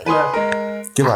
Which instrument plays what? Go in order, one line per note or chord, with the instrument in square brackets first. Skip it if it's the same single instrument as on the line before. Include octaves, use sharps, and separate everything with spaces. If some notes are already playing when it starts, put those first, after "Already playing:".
[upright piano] B4 G#5 C6 D#6
G#3 A#4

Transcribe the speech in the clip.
Claro. Qué Ajá.